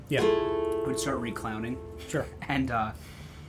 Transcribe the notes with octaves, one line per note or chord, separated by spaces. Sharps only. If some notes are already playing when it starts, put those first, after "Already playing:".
A3 E4 F4 G#4